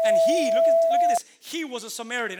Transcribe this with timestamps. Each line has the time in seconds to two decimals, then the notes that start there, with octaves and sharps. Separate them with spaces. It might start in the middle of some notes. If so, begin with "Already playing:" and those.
Already playing: E5
0.91 F5